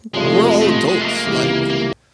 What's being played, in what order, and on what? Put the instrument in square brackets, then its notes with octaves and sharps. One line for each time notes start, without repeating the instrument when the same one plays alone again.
[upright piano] F2 C3 F3 A3 [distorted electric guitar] G#3
[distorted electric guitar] A3
G#3
G#3
A3
A#3
[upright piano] C#2 C3 E3 G3
[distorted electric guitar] A#3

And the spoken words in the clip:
we're all adults. Like,